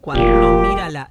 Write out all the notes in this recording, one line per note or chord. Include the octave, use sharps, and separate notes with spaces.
F1 A#2 G4